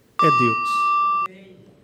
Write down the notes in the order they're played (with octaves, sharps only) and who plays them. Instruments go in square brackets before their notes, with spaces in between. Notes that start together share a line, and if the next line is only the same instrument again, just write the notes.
[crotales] D6